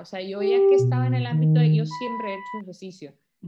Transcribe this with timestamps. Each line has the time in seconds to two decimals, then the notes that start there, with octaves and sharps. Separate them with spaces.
0.38 G4
0.79 B2
1.31 D#3
1.91 B5